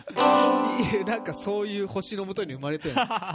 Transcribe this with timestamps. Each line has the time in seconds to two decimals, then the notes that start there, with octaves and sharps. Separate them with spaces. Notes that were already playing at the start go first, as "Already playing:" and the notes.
0.16 G3 B3 C4 D4